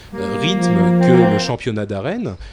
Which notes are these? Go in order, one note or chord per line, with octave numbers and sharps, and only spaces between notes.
G3 A#3
F3
C4
A#3
C4